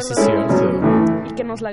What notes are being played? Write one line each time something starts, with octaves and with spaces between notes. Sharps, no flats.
G#3 C#4 E4 A4
B2 F#3 C#4
A2 E3 A3